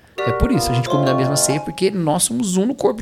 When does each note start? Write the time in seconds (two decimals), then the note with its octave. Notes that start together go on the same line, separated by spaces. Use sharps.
0.18 F#4 G4 A#4 D5 B6
0.52 A#3 B3 F4
0.87 F2 A3 F4 C5 C#5 C6
1.07 C#6
1.50 G#5